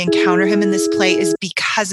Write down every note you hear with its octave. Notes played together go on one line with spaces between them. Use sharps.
E4 G#4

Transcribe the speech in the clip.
encounter him in this play is because